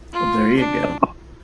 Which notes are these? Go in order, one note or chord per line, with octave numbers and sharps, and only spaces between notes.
F4
D4